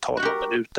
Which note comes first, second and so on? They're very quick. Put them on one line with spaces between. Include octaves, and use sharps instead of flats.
F#4 F#5 G4 A#4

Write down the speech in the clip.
tar någon minut